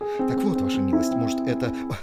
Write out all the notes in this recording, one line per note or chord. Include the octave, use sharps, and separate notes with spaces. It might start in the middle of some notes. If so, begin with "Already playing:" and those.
G#4
C4
C4
C4
C4
E4
C4